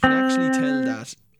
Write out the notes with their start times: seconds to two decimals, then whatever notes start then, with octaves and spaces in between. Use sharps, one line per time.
0.04 C4